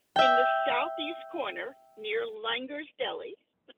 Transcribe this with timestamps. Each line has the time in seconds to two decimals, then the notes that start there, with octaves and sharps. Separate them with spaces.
0.16 E5 G5